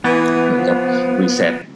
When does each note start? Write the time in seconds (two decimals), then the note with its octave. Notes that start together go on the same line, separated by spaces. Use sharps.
0.04 E3 B3
0.57 F3